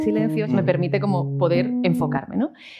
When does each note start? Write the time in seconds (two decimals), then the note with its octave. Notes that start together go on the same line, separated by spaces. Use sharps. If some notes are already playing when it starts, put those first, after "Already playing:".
Already playing: D#4
0.18 D#3
0.63 C#3
1.09 C#3
1.55 B3
2.00 D3